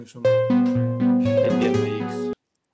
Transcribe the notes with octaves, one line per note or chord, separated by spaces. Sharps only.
A#2 C5
G3 B3
A#2
G3 B3
A2 C#5
C5
F#3 B3 G#4
G4
A2 G#4
F#3 B3